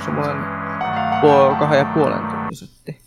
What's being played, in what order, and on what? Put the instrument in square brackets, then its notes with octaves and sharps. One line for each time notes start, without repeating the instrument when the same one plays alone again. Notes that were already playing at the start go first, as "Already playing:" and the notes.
Already playing: [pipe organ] G2 E3 G#3 C#4
[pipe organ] G2 D#3 F#3 A3 [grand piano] F#5
[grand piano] F5
F#5
G5
A5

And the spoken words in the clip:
semmoinen puol, kahden ja puolen tunnin setti.